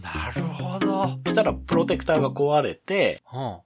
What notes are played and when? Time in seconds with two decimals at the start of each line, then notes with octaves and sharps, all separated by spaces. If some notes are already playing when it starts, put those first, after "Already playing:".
0.15 D#2
0.36 C#3 F3
0.59 C3
0.81 F3 C4 D#4 G#4
1.04 C3
1.26 F3 C4 D#4 G#4
1.48 C2
1.71 C3 G3 A#3 C#4
1.93 C2
2.15 C3 G3 A#3 C#4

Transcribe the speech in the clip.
なるほど。したらプロテクターが壊れて、うん。